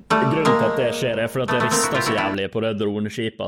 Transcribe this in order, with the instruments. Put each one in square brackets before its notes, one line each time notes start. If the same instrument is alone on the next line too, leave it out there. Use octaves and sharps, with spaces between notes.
[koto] G3 A3
G#3 A#3
A3 B3
A3 B3
A#3 C4
E4 F#4
F4 G4
E4 F#4
D4 E4